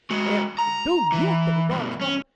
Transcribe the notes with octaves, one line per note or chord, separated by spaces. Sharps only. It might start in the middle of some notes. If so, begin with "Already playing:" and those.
G#3 F#4
A#5
E3
G2 B2
C#4